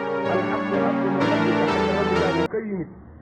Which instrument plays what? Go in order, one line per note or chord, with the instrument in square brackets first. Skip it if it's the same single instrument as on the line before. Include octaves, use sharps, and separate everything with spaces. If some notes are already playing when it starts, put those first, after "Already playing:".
Already playing: [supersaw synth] C#3 G3 C#4 A#4
A2 G3 D4 C#5
C#3 G3 A#3 C#4
A2 E3 A3 D4 A#4
E2 D3 G3 A4
F2 E3 A#4